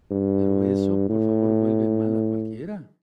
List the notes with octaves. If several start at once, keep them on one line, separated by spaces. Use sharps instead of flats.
G2
A2